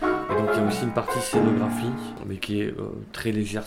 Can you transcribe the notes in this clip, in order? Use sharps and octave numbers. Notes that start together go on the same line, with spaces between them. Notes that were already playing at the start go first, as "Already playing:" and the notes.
D#4 F#4 F#5 C#6 E6 F6
G#4 C5 E5
F4 G#4 C#5 E5 F5
B1 F#5
C5 F#5
C2 A#2 D3 D#4 G#4